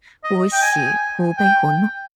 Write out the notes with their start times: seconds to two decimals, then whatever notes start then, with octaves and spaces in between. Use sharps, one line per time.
0.24 D#5
0.53 G5
0.62 G#5
0.72 G#5
1.38 G5